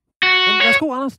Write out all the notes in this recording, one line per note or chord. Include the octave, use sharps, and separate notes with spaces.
F#4
C#5